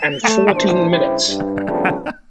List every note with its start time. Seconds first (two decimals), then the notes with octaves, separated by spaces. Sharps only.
0.24 A3
0.54 G#1 A#2 E3 D4 C5
0.91 G2 C#3 E4 G4 C5
1.27 G2 G3
1.68 C#3 F3 G3 A3 B3 D4